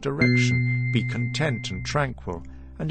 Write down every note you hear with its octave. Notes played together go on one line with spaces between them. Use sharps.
B2 C7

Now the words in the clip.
direction, be content and tranquil, and